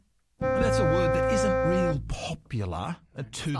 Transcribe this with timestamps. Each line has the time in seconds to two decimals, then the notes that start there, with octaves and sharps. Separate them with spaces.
0.41 D1 C4
0.61 A1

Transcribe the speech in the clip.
that's a word that isn't real popular uh, today.